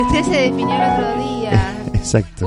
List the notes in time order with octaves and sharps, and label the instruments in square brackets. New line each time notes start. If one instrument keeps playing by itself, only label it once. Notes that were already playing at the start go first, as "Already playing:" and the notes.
Already playing: [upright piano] B3 B5
C#3
F#3
F#2
B2 B5
G#5
B3 F#5
G#5
B3 G#4
B2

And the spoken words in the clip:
usted se definió el otro día. Exacto.